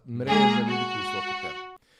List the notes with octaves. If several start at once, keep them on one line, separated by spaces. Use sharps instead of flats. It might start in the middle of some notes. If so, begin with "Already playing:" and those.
G#3 A#3 G#4
F#4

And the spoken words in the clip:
mreža ljudi koji su oko tebe.